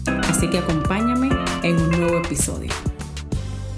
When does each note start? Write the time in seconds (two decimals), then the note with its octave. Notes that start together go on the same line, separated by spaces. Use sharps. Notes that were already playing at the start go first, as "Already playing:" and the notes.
0.07 E3 G3 C4 D#4 G#5
0.19 F#5
0.29 F5
0.39 D5
0.99 E5
1.30 F3 A3 C4 F4 D5
1.40 D#5
1.50 D5
1.61 C#5
1.91 C5
2.02 B4
2.13 C5